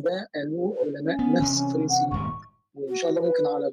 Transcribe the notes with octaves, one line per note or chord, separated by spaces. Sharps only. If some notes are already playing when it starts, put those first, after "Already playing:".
C#4
B3
C3 E3
F#5
D#1 G#2 C#6
F#4
B4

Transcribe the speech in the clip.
ده قالوه علماء نفس فرنسيين. وإن شاء الله ممكن على ال